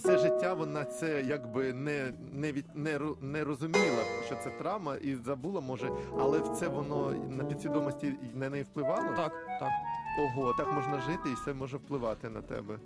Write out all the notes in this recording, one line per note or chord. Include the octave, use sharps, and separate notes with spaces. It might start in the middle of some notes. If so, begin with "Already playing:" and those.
F#4 D#5
A#2 G#4 B4 B5 C6
D3 F#3 G#3 F#4 G#4 B4
D#3 A3 A#3 E4 G#4
G#1 C#2 F3 C#4
A2 C#3 A#3 F4 F#4
C#2 D3
E2 C#3 E3 D4
E5
E4
B4
F#5
G#5
A#5
A5
C#6
G4
E4
D#6